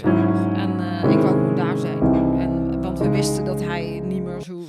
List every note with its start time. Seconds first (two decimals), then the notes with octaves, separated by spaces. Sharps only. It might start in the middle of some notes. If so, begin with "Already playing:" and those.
0.04 G#2 F#3 C#4 E4
1.03 C3 D#3 G#3 C#4 E4
2.02 C2 C3 E3 C4 D#4
3.00 C#3 G#3 D#4